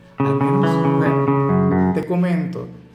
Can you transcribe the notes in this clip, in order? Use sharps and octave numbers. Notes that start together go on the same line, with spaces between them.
C#3
C#3
E3
C#3
C#3
C#3
F#2
F#2